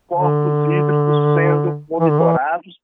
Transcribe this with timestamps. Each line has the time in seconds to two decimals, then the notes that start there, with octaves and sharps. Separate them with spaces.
0.14 D3
2.00 E3
2.10 D3
2.19 E3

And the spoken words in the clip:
corpos hídricos sendo monitorados